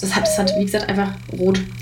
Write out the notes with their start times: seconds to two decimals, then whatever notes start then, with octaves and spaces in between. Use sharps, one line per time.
0.22 E5
0.27 D#5
0.44 C#5
0.51 D#5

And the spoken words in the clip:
Das hat, das hat, wie gesagt, einfach rot.